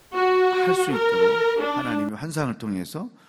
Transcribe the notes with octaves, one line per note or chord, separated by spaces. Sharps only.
F#4
A#4
D4